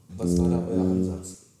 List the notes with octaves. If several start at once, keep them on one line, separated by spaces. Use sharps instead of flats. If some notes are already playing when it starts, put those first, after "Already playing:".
F2
F#2